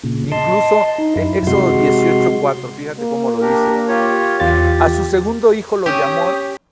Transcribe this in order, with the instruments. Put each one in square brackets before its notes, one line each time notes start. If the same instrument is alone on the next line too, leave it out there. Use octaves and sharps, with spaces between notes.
[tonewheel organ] A#2 C#3
D#5 A5 C6
D#4
F#2 E4
C3 G#3 F#4 C6
[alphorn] A#3
[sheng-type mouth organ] D4 G4 A#4
F4 G4 C#5
[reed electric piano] E2 F4 A6 [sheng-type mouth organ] G4
[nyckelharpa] C#4 D#6 [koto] G4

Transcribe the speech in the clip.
Incluso eh, Éxodo 18, 4, fíjate cómo lo dice. A su segundo hijo lo llamó